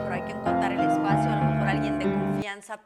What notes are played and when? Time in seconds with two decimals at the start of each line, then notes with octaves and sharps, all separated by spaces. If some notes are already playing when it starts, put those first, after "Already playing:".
Already playing: F1 D#5
0.15 F1
0.46 F2 F5
0.78 D#3 F5
1.10 D2
1.41 D2
1.73 D3
2.04 G3